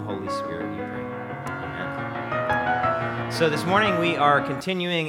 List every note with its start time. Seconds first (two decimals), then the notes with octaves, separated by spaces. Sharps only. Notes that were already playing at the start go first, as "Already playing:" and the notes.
Already playing: D#3 B3
0.09 G#2
0.27 C#4 C#5 C#6
0.44 D#3
0.60 G#2
0.78 B3
0.95 B2
1.12 B1
1.29 F#1
1.46 F#2
1.63 F#1
1.81 C#4
1.98 A#2
2.15 A#1
2.31 E1 D#5 D#6
2.49 E2 G#5 G#6
2.66 E1 F#5 F#6
2.83 A#1 E5 E6
3.01 A#2
3.18 A#1
3.35 A#3
3.52 G#2
3.69 A#1
3.75 E6
3.86 D#4 D#5 D#6
4.03 C#3
4.20 D#2
4.38 C#4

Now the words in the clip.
Holy Spirit, we pray. Amen. So, this morning we are continuing